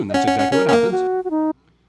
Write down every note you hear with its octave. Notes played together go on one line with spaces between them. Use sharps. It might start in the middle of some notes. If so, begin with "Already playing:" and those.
D#5
C#4 F#5
C#4
C#4
C#4 A#4
C#4
A#3
F#4
F#4
D#4